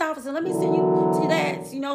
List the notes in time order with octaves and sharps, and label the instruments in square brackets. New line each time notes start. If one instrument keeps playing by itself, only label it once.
[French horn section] B2 D3 E3 F#3 E4 A#4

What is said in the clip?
officer. Let me send you to your dad's, you know,